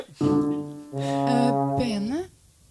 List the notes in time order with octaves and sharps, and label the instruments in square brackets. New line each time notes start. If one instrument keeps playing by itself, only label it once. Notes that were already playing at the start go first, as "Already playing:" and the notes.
[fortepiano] D3
[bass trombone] C#3